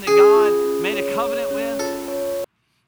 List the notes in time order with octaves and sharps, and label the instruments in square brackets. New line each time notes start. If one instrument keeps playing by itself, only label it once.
[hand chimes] C#4 [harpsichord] G#4
[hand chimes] F4
C#4
C#5
C#5
C#4
[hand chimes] F4 [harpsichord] A4
[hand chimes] C#5